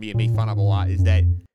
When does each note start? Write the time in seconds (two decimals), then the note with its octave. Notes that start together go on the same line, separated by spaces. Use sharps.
0.14 A#2
0.34 A2
0.54 G#2
0.74 F#2
0.99 F#2
1.05 F2